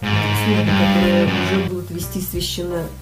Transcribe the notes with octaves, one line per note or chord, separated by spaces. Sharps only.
G#2
G2
F#2